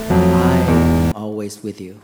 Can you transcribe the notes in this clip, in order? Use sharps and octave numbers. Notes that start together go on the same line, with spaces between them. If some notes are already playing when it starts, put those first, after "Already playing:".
Already playing: A3
F2 F#3
B2
E2 G#2